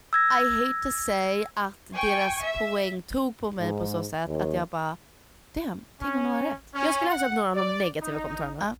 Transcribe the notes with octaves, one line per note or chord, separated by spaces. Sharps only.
E6 G#6 A#6
G5 G#5 C#6
E5
G#2
D#2
C#4
C#4
F#5
D5
D#4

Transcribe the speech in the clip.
I hate to say att deras poäng tog på mig på så sätt att jag bara, damn, tänk om de har rätt. Jag ska läsa upp några av de negativa kommentarerna, Ja.